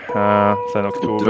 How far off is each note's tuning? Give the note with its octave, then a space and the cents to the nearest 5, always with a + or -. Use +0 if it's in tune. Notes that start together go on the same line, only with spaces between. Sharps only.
B4 -25